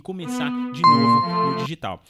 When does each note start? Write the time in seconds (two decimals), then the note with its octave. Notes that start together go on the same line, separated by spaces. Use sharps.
0.23 B3
0.84 A#2 C6
1.22 F3 A3